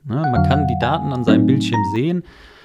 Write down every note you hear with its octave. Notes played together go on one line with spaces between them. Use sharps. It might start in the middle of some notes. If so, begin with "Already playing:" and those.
F#5
F2 D3 F#3 F5
F#5
G#5
A2 F#3 A3 C4 D#4
A#5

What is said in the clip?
Ne? Man kann die Daten an seinem Bildschirm sehen,